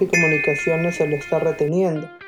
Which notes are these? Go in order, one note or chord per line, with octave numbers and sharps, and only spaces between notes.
A6 C7 C#7 D#7